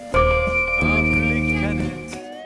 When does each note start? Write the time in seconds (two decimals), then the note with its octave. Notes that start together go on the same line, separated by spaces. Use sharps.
0.14 D#1 C5 D6 D7
0.82 D#2